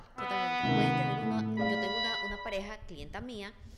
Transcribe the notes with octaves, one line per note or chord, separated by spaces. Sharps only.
B3 E6
C#2 C3 D#3
A2 A3
G#4 D5 F5 B5